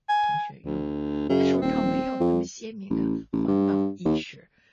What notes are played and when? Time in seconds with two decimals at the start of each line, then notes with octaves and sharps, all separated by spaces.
0.09 G#5
0.66 D2
1.29 F#2 C#3
1.62 D#1 C4
2.20 F2
2.90 A1
3.33 A1
3.48 G2
4.05 D#2